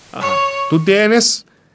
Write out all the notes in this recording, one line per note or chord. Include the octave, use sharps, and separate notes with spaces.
C#5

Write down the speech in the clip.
Ajá. Tú tienes